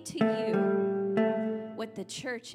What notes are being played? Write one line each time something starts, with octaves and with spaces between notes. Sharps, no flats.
A3
G3
A3